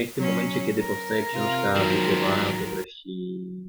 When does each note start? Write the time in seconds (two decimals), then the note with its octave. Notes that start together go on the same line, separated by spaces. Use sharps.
0.17 F#3 C#4
0.80 A#4
1.32 C3 F4
1.76 G#2 D#3 F3 F#3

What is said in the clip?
i w tym momencie, kiedy powstaje książka drukowana, te treści,